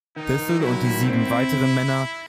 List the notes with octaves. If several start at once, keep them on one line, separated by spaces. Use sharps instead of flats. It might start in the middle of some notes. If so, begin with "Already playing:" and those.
D#3 D#4
D#3
F#3 E4
D#3
C4 E4
C4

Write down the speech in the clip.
Thistle und die sieben weiteren Männer